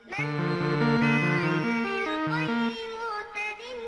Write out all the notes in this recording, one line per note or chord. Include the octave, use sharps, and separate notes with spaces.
D3
F3
D3
A#3
D3
F3
D#3
A#3
G4
D#4
D#3
A#3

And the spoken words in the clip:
مناع للخير معتد